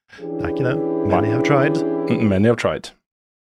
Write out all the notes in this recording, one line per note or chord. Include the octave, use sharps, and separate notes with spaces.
E3 C#4 D4 E4 G4 G#4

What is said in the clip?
Det er ikke det. Many have tried. Mm, Many have tried.